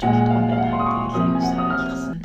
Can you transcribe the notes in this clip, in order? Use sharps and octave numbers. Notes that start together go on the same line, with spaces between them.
A#2 G#3 F#5
F5
F5
F#5
C6
D#6
C#6
C3 F3 A#3 D#6
G#5
F#5
D#6
F6